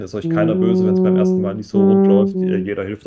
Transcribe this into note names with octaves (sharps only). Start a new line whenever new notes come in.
E3
F#3
G3
F#3